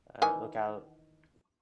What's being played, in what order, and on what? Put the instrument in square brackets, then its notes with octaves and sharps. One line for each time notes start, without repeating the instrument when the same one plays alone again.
[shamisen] D#3 E3 G#5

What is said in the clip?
locales